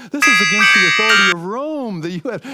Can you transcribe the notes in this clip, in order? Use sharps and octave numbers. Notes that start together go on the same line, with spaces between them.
D#6 G#6 B6 C7 D7 E7
D6 D#6 G6 B6 C#7 F#7
G#6 A#6
F6 G6 A#6 F7 F#7